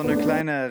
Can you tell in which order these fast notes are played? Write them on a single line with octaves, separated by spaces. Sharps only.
B3 A3 D4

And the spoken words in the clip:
eine kleine